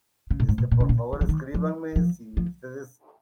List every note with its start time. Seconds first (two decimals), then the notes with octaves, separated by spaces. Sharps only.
0.31 C#3
0.40 A#2
0.49 G#2
0.58 A#2
0.72 A#2
0.80 C#3
0.89 A#2
1.13 D#3
1.21 F3
1.29 D#3
1.54 F3
1.96 F3
2.37 F3